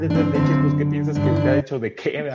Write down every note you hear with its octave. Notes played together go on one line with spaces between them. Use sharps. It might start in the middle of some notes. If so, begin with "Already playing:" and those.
Already playing: G2 E3
D4
C4
F#2 D3 C4
G2 D3 D4
E4
D4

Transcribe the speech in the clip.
de tres leches, pues ¿qué piensas que te ha hecho de qué?